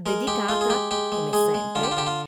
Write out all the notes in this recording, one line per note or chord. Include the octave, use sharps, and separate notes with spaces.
G#3 A#4
G#3 G4
G#3 F4
G#4
G#3 G4
G#3 G4
G#3
G#3 G#4
G#3
D3 F4
G4
F4
D3 G4
F4